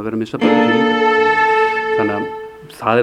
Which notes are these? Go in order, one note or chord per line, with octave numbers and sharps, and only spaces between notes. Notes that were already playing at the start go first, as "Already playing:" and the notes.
A#3 D4 G#4 A4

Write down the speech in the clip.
að vera að missa börni sín líka. Þannig að það